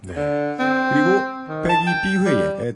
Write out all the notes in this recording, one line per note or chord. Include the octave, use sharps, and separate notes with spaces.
D3
C4
D#3
A5
G5
G3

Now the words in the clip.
네. 그리고 102B회의